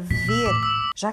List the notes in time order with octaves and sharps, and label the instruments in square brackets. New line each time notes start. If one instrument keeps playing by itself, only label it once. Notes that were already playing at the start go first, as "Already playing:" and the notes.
[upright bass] B2 [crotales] B6
[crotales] E6
[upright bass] A2 [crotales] D6
[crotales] E6